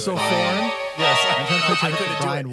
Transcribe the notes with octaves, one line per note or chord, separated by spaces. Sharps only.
G4 A4 D5 D#5 G5 A#5
C#5
A#4 C#5 D#5 E5 F#5 A5
D#6 E6 F#6 G6 C#7
A4 C#5 D#5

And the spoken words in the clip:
so Brian. foreign. Yes, I I'm trying to No, I picture couldn't do Brian it.